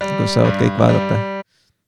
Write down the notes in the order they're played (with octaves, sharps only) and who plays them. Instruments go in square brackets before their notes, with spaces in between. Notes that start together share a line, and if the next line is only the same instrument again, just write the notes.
[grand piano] G3
G2
G3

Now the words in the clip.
kus saavad kõik vaadata.